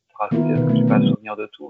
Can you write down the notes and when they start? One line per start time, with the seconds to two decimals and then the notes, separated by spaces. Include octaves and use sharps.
0.31 D#3 A#3 B3 E4 F4 A#4
0.55 B2 D3 A#3 B4
0.69 A3 C#4 D4
0.87 D#3 F#3 G3 A3 B3 C4